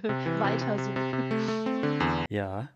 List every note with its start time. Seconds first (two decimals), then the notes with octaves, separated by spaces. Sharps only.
0.09 C3
0.26 E3
0.44 C3
0.61 C3
0.78 C3
0.96 C3
1.13 C3
1.31 A3
1.48 A3
1.66 C4
1.83 D3
2.00 E2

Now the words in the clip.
Weiter so. Ja.